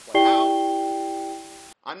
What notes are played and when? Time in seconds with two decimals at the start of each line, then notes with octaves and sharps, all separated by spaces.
0.14 E4 G4 D5 G5 C7 G7